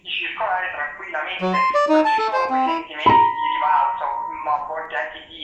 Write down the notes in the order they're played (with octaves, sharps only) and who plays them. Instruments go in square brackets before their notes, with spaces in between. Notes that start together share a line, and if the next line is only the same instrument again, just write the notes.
[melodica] F#3
C6
D5
D#4
A5
A4
C5
C4
E4
[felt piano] A#5 B5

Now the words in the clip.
di circolare tranquillamente, non ci sono quei sentimenti di rivalso, ma a volte anche di